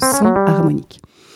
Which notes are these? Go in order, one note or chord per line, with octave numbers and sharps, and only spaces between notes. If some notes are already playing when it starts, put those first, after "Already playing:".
C4
C#4
F#3
G3